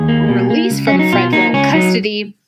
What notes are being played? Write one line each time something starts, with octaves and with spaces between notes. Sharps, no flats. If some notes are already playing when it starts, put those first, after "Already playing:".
Already playing: D#2 G#4
A#3
B2
A#3
C#2
C#4
F#3
D#4
B2 F4
A#3 D#4
C#2 C#4
F#3 D#4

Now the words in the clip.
released from federal custody.